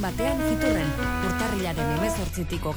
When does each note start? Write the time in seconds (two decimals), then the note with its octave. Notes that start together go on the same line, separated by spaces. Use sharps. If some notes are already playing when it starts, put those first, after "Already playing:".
0.19 E4
0.38 D#4
0.59 D#4
0.79 C#4
0.98 B3
1.78 A#3
1.97 E4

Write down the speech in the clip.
batean fiturren, urtarrilaren emezortzitiko